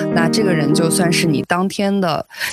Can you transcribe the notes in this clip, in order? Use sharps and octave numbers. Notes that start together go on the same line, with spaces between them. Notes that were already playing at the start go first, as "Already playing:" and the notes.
Already playing: D#3 G3 D#4
A#3
D#3
G3
D#3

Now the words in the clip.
那这个人就算是你当天的